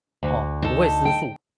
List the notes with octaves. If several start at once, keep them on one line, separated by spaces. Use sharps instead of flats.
D2
D#4 A4
G5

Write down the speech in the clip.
哦，不会失速，